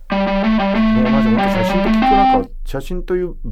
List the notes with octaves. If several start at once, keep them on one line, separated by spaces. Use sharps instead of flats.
G3
G3
A3
G3
A3
A3
G3
F#3
G3
A3
C4